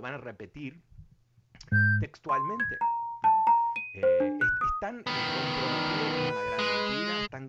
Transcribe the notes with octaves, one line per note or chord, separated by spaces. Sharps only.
G#2 G6
C6
G#6
A#5
A5
A#5
D#7
C5
D4
F#6
D#6
D#3 B3
D4 D#4
B4
G#3